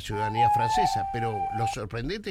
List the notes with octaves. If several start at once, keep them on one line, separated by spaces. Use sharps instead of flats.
A5
G#5
A5
F#5
G5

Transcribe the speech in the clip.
ciudadanía francesa. Pero lo sorprendente